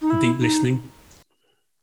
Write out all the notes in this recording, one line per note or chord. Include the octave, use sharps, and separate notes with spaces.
D#4
E4
D#4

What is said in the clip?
deep listening,